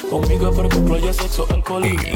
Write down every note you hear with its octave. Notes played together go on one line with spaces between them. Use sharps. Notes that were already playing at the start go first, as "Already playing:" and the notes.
G4
F2 A#4
F3 C4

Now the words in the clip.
Conmigo es perco, playa, sexo, alcohol y